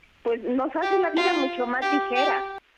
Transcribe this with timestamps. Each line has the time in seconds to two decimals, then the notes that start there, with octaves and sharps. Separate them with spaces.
0.82 G4
1.17 F4
1.82 G4
2.15 G4